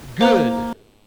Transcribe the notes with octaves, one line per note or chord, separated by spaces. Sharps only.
A#3 C5 A#5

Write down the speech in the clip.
good.